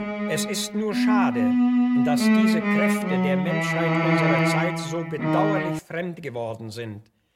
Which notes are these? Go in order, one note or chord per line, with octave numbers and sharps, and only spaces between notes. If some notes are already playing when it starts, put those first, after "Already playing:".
Already playing: G#3
B3
B3
A3
G#3
F#3
E3
D#3